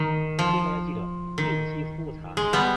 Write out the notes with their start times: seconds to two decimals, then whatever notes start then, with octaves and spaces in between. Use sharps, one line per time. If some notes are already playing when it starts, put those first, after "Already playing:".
Already playing: D#3
0.39 F3
1.38 D#3
2.37 G#3
2.53 G3 B3